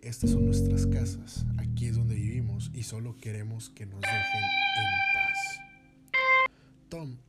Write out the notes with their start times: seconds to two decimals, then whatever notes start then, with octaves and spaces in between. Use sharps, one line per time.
0.22 F#1 A#3 C4 C#4
1.36 D#1
4.05 G5
6.14 C5